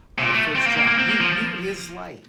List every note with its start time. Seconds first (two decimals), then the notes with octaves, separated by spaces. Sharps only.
0.18 C3
0.22 A#2
0.34 A3
0.55 C4
0.66 A#3
0.77 A#3
0.87 A#3
0.99 C4
1.09 A#3
1.20 F3